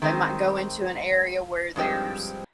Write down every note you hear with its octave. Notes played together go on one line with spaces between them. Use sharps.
D#3 G#3 C4
G2 F3 G#3 C4 G4